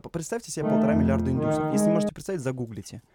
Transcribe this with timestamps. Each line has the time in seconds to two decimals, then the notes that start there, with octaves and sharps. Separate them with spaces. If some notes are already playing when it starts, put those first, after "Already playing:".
0.61 D#3 A3
0.92 F2
1.38 D#3
1.71 G#3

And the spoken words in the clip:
Представьте себе полтора миллиарда индусов. Если не можете представить, загуглите.